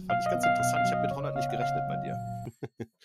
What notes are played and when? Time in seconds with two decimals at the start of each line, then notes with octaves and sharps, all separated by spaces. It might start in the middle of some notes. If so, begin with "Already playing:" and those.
Already playing: F#3
0.08 B2 F5
0.26 D#5
0.34 B3
0.43 F5
0.60 B2 F5
0.76 F5
0.85 F#3
0.93 D#5
1.11 C#3 C#5
1.23 D#5
1.36 B3 F5
1.49 F#5
1.61 C#3 F5
1.87 F#3
2.13 A#2